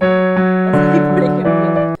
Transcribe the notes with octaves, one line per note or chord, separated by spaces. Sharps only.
F#3 C#5
F#3
D3
F#3
E3 D5
D5